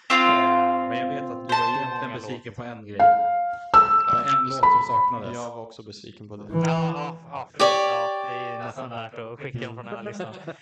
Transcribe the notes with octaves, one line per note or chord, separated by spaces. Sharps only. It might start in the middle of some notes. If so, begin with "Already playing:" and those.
C4 F4 F5
C5 A5
F5
E6
B5
E3
G4 C#5 D5